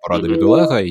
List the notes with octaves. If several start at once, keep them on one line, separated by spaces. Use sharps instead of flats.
E4
B4
E4
D#5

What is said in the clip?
порада mm-hmm. від Олега, і